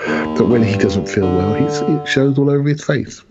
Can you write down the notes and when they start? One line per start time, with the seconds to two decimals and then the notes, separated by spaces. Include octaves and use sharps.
0.06 D#2
0.50 G2
1.22 D3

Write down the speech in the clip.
But when he doesn't feel well, he's it shows all over his face.